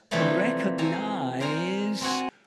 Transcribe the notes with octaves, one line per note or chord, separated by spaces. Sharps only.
C3 E3 F3 G3 A3 A#3
C4 A4 C5 G#5 A#5
A#4 C5 D5 G#5 A#5
C4 F#4 F#5 G#5